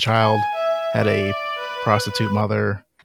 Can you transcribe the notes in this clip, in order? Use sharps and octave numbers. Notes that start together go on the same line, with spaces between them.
G#5
E5
D5
B4